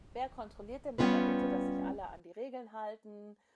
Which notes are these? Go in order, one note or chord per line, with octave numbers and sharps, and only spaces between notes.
G3 B3 C#4 F4 B4